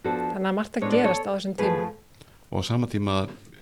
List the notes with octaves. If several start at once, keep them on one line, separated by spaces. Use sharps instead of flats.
F2 F3 B3 D4 F#4 A4
A2 G#3 B3 D4 C#5
D5
A4 C#5
F#2 C#3 F3 A3 G#4 B4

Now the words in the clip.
þannig að margt að gerast á þessum tíma. Og á sama tíma